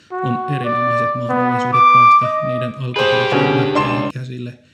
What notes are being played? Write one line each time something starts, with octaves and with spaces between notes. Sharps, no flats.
F#4
D5
B3
D6
D#5
G4 G#4 B4 C5
B2 D3 C#4
C#2 D4 C6 E7